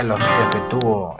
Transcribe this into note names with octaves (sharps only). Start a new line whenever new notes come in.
F3 G3 D#4 F4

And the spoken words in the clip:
en los medios que tuvo